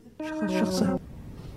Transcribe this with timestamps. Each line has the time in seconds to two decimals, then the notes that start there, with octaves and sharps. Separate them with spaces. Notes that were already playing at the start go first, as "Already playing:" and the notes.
0.20 D#4
0.49 F#3
0.77 C4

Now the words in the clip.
شخصيه